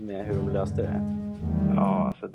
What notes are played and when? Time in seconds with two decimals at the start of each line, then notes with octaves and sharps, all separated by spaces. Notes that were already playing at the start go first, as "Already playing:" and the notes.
0.22 E2 G2 D3 G#3
0.81 G#3
1.39 E2 D#3 F#3 G3 A3